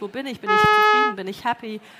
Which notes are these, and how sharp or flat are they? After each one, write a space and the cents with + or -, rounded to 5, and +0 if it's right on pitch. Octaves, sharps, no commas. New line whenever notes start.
G#4 +35